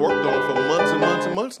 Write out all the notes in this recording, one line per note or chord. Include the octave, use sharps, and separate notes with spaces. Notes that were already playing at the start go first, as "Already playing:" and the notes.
Already playing: D3 G#3
G4 B4
C5
G4 B4
G4 B4
D3 G#3 B4 D5
G#4 C5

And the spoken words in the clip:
worked on for months and months and months